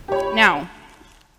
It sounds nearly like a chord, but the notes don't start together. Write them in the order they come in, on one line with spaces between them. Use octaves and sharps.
G4 C#5 B5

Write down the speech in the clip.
Now,